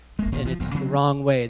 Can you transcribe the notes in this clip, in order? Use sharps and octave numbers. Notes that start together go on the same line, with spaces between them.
G#3 A#3
A#2 D#3
E3 F3
D#1 B1 E2
C#3 F#3 A#3 C4